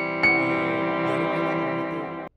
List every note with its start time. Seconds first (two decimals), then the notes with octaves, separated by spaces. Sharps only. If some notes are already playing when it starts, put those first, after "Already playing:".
Already playing: E3 G3 C4 C#7
0.23 C#7